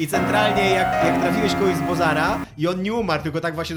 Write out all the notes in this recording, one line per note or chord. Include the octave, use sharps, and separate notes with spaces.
C#2 B2 F#3 F5
F#5
F5
F5
F#5
D#5
F2 C#3 F3 F5
F5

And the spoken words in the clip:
I centralnie jak, jak trafiłeś kogoś z Bozara i on nie umarł, tylko tak właśnie